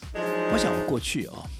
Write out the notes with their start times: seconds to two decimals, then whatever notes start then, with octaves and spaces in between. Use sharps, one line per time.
0.15 F3 F#3 G#3 D4 D#4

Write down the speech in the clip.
我想我过去哦。